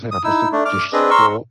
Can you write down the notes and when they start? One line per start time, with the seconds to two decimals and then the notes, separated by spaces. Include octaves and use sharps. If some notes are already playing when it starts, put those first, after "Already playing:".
0.11 D#6
0.24 D#4 E4 E6
0.52 A3 D4
0.65 D6 F6
0.93 C4 D4 G#4 B4 D#5
1.10 A#5 C6 C#6 E6 F6